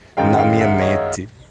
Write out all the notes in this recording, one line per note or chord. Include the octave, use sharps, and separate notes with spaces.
F#2 D#3 G#3 F5 G5
F5 G5
E5 F#5
C#5 D#5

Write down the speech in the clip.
na minha mente.